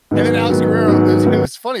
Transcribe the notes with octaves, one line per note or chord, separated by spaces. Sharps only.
G#2 D#3 F#3 B3
G#2 D#3 F#3 B3
G#2 D#3 F#3 B3
D#3 F#3 B3